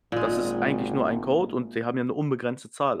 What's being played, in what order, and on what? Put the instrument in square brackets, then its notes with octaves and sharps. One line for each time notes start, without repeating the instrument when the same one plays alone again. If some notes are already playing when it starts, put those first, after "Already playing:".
[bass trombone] G#1 [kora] A#2 G#3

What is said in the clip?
Das ist eigentlich nur ein Code und die haben ja 'ne unbegrenzte Zahl.